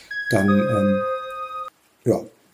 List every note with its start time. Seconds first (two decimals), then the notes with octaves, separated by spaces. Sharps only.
0.11 G#6
0.48 C5 D#6